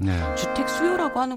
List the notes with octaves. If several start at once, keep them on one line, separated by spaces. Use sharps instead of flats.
D#3 A#3 C4 C5